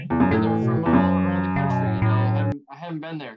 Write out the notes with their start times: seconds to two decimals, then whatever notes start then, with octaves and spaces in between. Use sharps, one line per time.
0.10 E2
0.20 F#2
0.31 A2 F#3
0.46 E3
0.63 B2
0.77 E3
0.86 E2
0.93 F#2 F#3
1.24 E3
1.56 C#3
1.71 B2
1.87 A2
2.02 A2